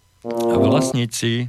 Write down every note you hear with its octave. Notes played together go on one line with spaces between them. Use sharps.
A#2
C3